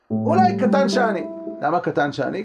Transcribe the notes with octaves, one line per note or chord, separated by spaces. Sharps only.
A2
G3
G3
E4
E4
E4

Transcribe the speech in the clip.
אולי קטן שאני. למה קטן שאני?